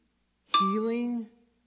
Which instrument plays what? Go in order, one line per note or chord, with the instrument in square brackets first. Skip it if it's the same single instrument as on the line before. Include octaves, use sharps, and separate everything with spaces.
[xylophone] D6